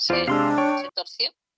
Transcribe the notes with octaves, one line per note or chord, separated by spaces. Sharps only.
E2 F4 C5 D5
C3 G#3 D4 F5 C6 E6
C#5 G5 C#6